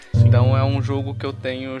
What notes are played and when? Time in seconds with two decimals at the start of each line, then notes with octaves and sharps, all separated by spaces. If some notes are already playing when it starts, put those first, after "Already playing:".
0.14 G2 A#2